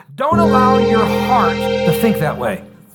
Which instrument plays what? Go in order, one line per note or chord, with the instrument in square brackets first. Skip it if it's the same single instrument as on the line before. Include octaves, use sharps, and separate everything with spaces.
[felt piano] E1 [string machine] A#4 C5 G5